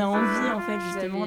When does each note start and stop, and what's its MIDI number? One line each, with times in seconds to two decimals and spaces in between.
0.13 0.52 57
0.13 0.52 62
0.13 0.52 64
0.13 0.52 71
0.57 0.97 65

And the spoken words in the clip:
a envie en fait justement